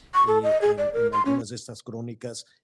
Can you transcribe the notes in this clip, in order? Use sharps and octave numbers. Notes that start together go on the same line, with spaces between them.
C#6
A4
D#5
G#4
D5
A#4
C6
C#4